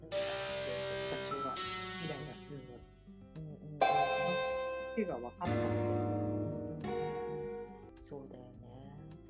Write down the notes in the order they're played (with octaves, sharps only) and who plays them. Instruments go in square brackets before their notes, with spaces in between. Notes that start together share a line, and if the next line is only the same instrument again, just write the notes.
[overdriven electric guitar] C3 G3 [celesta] D5
[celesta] E6
[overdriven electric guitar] F#3
[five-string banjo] A4 F5 G5 [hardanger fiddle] C5
[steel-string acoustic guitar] E2 A#3 D4 [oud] G#2 F#3 F4
[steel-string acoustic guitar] G#3 A#4 [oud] F#4